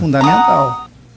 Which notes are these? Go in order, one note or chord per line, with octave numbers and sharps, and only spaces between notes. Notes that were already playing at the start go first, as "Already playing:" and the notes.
F#5 A#5 D#6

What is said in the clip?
fundamental.